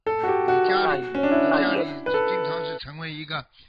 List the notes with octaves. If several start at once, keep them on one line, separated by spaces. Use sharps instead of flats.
A4
F#4
G4
F#4
C#4
D4
E4
B4
A4